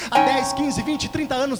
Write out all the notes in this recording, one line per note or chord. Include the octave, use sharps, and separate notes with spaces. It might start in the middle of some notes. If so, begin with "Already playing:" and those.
C3 C#4 D#4 C#5 G5 G#5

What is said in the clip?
há 10, 15, 20, 30 anos